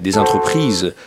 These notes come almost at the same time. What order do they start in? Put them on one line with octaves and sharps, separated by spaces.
A4 F#4 C5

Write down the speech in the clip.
des, entreprises